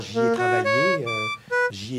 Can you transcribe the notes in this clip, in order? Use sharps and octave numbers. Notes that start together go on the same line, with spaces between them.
A#3
F#4
C#5
D6
B4